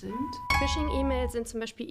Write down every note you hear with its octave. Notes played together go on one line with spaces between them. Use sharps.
B5
E1 C#2 G#5 C#6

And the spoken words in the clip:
sind? Phishing-E-Mails sind zum Beispiel